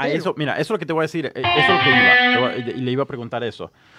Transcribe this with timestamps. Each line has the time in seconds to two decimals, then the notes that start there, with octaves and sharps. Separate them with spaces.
1.45 F4
1.57 C4
1.69 G4
1.81 C4
1.93 B3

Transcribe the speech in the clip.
a eso, mira, eso es lo que te voy a decir, eh, eso es lo que iba, te voy a- y le iba a preguntar eso.